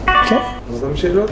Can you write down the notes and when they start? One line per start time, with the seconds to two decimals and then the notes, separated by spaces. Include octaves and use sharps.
0.08 F#4
0.15 D5
0.22 B3